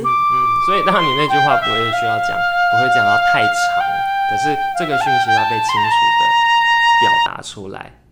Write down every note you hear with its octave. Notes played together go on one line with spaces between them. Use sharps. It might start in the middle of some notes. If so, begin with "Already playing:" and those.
D6
C6
G5
F5
E5
F5
G5
F5
E5
F5
A5
G5
G5
A5
C6
A#5
A5
A#5